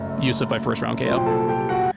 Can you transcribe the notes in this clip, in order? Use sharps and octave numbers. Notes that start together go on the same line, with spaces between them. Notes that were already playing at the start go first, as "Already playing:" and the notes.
Already playing: F#1 F#2 F#3 A3
C2 A#2 F#3 C5 C6
G5
A4 A5
G4 G5
F#4 F#5